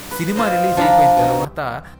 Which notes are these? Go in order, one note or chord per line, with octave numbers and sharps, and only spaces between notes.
B4
F4 C5 D#5
F3 D4 F5 A#5 B5
B2 D#4